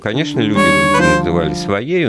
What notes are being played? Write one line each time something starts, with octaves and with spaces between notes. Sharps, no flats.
D3
D3
G3 C#5
D3
B4
F3 C5